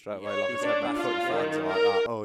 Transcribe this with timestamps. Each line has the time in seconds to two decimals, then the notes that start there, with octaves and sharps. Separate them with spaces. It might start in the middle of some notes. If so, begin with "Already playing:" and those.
0.25 C#5
0.62 D4
0.95 F4
1.34 D#3
1.69 A#4